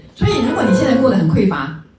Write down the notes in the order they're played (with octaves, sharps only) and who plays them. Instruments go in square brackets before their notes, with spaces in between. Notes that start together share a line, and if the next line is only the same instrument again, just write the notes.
[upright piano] G#4
[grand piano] A2 [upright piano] A4
[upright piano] B4
[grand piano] A2
[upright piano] C5
[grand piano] C4 [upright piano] C#5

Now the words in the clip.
所以如果你现在过得很匮乏，